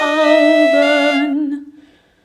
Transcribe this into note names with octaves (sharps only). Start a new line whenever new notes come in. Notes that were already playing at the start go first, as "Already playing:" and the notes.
Already playing: D#5
E5
F5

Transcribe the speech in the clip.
Augen.